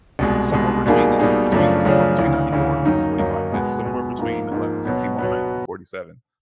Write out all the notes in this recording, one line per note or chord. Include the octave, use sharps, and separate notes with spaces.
C2 B2 G#3
C2 B2 G#3
B2 G3 A#3 D#4 G#4
B2 G3 A#3 D#4 G#4
F#2 C#3 F3 A3 D4
F#2 C#3 F3 A3 D4
D2 C#3 E3
D2 C#3 E3
F#2 D#3 F#3 A#3 D#4
F#2 D#3 F#3 A#3 D#4
B2 G#3 B3
B2 G#3 B3
G#2 F3 A#3
G#2 F3 A#3
B2 F#3 B3
B2 F#3 B3